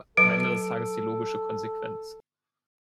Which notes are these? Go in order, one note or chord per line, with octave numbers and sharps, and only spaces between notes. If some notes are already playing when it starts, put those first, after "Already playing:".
F#3 A4 B4 D7